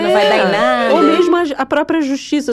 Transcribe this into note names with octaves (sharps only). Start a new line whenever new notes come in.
D#5
D5
C5
D5
D#5
C5
G4
A4
F4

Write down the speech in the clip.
não vai dar em é. nada. Ou mesmo a, a própria justiça.